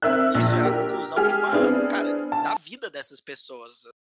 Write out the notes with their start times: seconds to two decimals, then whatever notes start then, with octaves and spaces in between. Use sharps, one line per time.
0.02 C4 A#4 E5 E6 F#6
0.35 A#1
0.65 G4 A#4
1.16 G#3 G4 G#4 G#5 F6
1.52 B3 C4 D4 E4 G#4
2.32 A5